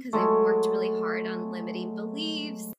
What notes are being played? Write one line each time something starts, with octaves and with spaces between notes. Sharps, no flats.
F#3 G#3 A3